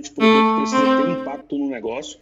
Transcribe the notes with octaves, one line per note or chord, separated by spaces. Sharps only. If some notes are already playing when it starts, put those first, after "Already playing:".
A3
C4